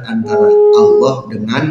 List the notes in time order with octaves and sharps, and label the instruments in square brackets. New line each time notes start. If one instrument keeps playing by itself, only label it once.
[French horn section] G#4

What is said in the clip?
antara Allah dengan